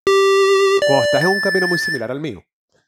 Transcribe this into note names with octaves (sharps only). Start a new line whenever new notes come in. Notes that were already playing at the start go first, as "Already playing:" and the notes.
G4
D5
A6